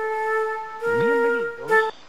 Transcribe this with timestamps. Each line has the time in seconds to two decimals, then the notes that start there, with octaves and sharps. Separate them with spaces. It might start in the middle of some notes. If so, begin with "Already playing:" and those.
Already playing: A4
0.81 A#4
1.69 A4